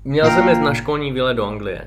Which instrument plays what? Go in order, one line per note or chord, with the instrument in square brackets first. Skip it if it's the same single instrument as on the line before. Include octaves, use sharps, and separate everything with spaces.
[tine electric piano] A#2 F5 G5 A#5